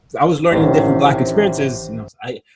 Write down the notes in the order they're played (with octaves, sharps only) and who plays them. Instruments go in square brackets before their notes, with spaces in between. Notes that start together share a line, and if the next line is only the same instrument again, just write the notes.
[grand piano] A1 D#3 C#4 [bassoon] C3